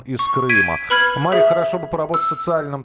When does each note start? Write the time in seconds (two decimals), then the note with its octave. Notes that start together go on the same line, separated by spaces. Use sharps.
0.19 C#6
0.49 G#6 B6 D7 D#7
0.90 B4 B5 F6 G#6
1.32 G#4 E5
2.14 E6